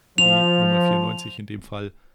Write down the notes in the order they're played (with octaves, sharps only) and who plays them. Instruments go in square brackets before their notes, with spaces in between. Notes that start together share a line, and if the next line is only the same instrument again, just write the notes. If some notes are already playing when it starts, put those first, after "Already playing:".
[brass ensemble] F3 [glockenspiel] F7